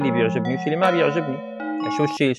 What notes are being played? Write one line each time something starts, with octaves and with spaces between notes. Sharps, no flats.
F3 G#3
F#5
A3 B4 C#5 F5 F#5
D#4
G#5 C#6